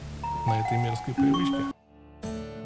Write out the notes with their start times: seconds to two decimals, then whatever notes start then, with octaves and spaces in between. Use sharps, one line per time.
0.24 A#5
0.48 G5
0.65 F#5
0.89 G#5
1.18 C#4
1.34 C#6
1.53 C#5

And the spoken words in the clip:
на этой мерзкой привычке?